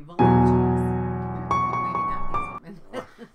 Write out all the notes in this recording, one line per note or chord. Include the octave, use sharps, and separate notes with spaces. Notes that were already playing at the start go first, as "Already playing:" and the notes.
E2 B2 F#3 G#5
C#6
C#6
C#6
D6